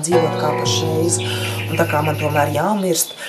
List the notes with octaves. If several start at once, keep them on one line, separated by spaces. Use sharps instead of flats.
A#2 F#3 B4
G#2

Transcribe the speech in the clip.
dzīvot kā pašreiz. Un tā kā man tomēr jāmirst,